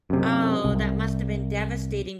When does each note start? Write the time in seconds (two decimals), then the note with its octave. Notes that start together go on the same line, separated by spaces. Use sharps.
0.10 F#2 C3
0.65 C2